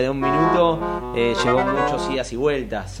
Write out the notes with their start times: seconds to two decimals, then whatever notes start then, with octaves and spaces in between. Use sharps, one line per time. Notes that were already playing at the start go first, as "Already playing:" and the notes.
0.21 A2 E4 F#4
0.41 F3 G#3
0.60 A2
0.79 F3 G#3
0.99 B2
1.18 G3
1.37 B2 A#4 C5
1.46 D#5 F5
1.57 G3 E5 F#5
1.66 C5 D5
1.76 D3 B4 C#5
1.95 F3 G#3